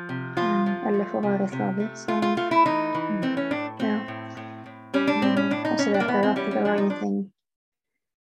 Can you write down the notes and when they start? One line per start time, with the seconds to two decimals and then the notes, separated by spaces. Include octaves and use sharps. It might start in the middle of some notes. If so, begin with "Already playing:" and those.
Already playing: F3
0.09 C3
0.37 F3 F4
0.66 F3
0.94 A3
1.23 C3
1.52 C3
1.80 A3
2.08 A3 F4
2.22 F4
2.37 A3 F4
2.51 E4
2.66 E3 D#4
2.94 E3
3.22 A3 C4
3.37 C#4
3.51 A2 D4
3.79 A3 C4
4.08 A2
4.37 A2
4.66 A2
4.94 G3 C#4
5.07 D4
5.22 A2 C4
5.36 C#4
5.51 A2 D4
5.65 D#4
5.79 A2 C#4
5.94 D4
6.00 A#3
6.08 E3 B3
6.23 C4
6.36 G3 C#4
6.51 C#4
6.65 F3 D4
6.78 D#4
6.90 D4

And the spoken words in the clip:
Um, eller får varige skader. Så Mm. ja. Um, og så vet jeg jo at det var ingenting